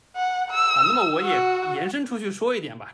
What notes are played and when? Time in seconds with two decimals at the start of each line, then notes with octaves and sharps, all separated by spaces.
0.16 F#5
0.51 E6
1.23 F#4